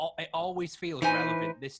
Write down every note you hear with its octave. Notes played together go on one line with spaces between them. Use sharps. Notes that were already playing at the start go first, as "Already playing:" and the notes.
E3 D#4 B4 C5 G#5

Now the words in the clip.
it always feels relevant. This